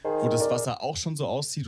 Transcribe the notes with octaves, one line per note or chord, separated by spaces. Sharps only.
D#3 G#4 C5
A#4 D5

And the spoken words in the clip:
wo das Wasser auch schon so aussieht.